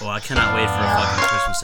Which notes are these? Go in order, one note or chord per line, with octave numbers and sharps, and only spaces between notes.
F2 G#2 B3 D4 F5
C#5 F5 C6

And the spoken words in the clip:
Oh, I cannot wait for Yeah. a fucking Christmas